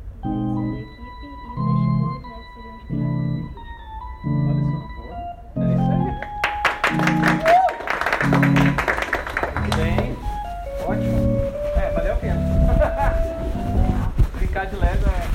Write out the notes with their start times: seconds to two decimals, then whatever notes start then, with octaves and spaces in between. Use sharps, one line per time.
0.23 B2 G#3 C4 D#4 G5
0.57 B5
1.49 B5
1.57 C3 E3 G#3 C6
2.24 B5
2.90 C3 E3 A3 D4
3.57 A#5
3.79 A5
4.01 B5
4.24 C#3 E3 A3 D4
4.89 B5
5.12 F5
5.56 C3 F3 A3 C4 D#5
5.78 G5
6.00 G#5
6.89 D3 F3 A#3 D#4
7.55 A#5
8.22 C#3 F3 A3 C#4 B5
9.55 E2 B2 G#3 B5
10.22 G#5
10.45 F5
10.66 C#5
10.88 A#2 G3 A#3 D4 C#5
11.54 D5
12.22 D#2 D3 F#3 B3 E5
13.54 G2 D#3 G3 B3 F5
13.77 F#5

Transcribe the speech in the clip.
gerenciando a equipe, e o dashboard, né, que seriam os gráficos dos riscos. Olha só. É isso aí. Muito bem. Ótimo. É, valeu a pena. Ficar de Lego é.